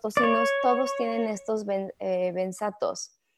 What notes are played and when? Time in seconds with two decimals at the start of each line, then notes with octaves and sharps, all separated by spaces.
0.17 D5
0.23 C#5